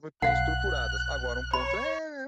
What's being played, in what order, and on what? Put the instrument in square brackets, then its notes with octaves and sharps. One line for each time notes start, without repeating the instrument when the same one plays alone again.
[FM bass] B1 [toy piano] F5 F#5 [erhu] F#6
[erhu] C#5 [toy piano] B5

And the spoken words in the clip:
muito bem estruturadas. Agora, um ponto é,